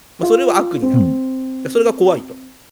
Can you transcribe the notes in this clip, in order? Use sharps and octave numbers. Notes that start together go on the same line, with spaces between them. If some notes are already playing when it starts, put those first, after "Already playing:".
F4
C4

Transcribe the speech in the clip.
あ、それは悪になる。うん。でそれが怖いと。